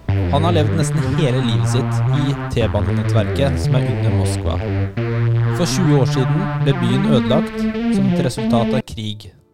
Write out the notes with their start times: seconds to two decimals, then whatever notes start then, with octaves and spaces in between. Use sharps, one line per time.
0.09 G2
0.23 F2
0.38 G2
0.47 A2
0.53 G2
0.63 A2
0.67 G2
0.82 D3
0.97 C3
1.12 D3
1.27 C3
1.42 A#2
2.07 C3
2.15 D3
2.30 C3
2.61 F2
2.75 F2
2.89 A2
3.04 A2
3.19 G2
3.34 F2
3.49 E2
3.64 D3
3.78 C3
3.94 A2
4.08 G2
4.23 G2
4.44 E2
4.52 F2
4.61 A2
4.68 G2
4.97 A#2
5.71 C3
5.86 D3
6.60 D3
6.71 G3
6.75 F3
6.89 G3
7.05 A3
7.17 A#3
7.28 A3
7.74 A3
7.79 A#3
7.94 G3
8.09 F3
8.38 A3
8.48 A#3
8.57 A3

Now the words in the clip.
han har levd nesten hele livet sitt i T-banenettverket som er under Moskva. For 20 år siden ble byen ødelagt som et resultat av krig,